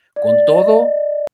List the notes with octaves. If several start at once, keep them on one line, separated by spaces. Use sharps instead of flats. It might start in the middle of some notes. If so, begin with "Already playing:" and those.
D5
D#5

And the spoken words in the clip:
Con todo